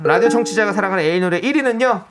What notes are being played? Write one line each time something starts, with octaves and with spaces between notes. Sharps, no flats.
A#4
A#4
D4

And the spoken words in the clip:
라디오 청취자가 사랑하는 에이 노래 1위는요.